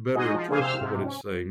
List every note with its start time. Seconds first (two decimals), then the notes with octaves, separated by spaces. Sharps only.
0.15 G#3 D#4 F#4 G#4 D#5
0.34 F3
0.48 A#3 D4 G#4 C5 F5 G#5
0.60 C3 C5 F5 E6 F6
0.81 G#2 C3
1.04 C#4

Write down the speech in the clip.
better interpret what it's saying,